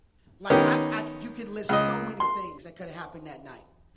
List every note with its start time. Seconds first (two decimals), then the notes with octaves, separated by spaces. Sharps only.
0.50 D#3 B3 C#4 D#4 G4
1.69 C#2 D#5
2.20 C6